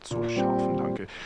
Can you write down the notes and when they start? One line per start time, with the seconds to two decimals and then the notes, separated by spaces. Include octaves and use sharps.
0.11 A#2
0.36 G3 C4 G4